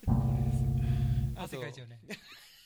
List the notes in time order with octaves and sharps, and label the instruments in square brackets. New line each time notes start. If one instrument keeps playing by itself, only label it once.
[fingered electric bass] G1 C2 A#2 A3